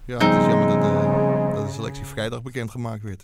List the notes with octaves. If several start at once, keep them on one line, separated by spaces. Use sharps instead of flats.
C#3 F3 G3 G#3 B3 C4 D#4 G6